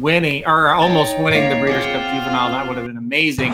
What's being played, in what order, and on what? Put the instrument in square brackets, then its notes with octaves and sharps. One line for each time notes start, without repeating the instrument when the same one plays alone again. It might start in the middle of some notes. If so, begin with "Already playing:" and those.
[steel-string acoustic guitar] D#4 C#5 G5 [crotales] A6
[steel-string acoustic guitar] D#3 A#3 [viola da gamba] C#5 [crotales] C7
[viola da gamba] C4 F4 [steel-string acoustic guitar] G#4 F#5 G5 [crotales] D6